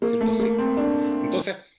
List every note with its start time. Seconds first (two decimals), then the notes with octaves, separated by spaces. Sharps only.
0.02 A#3
0.21 A3
0.40 A#3
0.58 C4
0.77 D4